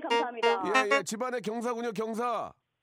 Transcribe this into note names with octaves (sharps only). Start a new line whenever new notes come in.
A#3
A#3
C4
C#4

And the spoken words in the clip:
감사합니다. 예, 예. 집안의 경사군요, 경사.